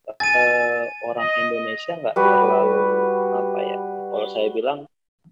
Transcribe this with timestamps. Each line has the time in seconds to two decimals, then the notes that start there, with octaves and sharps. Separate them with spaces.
0.20 G#5 A6 D#7
1.19 D#5
2.16 G3 F#4 B4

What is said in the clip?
uh, orang Indonesia nggak terlalu apa ya, kalau saya bilang